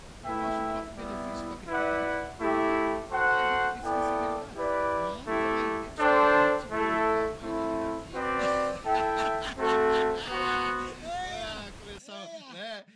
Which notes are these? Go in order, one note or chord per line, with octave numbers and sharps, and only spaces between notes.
A3 E4 B4 E5 G5
G3 B3 E4
E4 B4 D5 F#5
A3 E4 G4
F#4 A4 C5 F#5
B3 E4 A4 D5 G5
E4 G4 B4 D5
A3 E4 G4
D4 A4 C5 G5
A3 E4 A4
A3 C4 E4
C4 F#4 B4 D5
E4 A4 E5 G5
A3 C4 F#4 A4
B3 F#4 C5